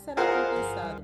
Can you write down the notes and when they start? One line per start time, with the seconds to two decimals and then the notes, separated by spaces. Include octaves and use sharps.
0.17 F4 G#4 A#4 C5 F5 F#5